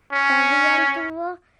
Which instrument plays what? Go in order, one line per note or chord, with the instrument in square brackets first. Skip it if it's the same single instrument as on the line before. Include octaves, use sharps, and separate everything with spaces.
[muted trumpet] C#4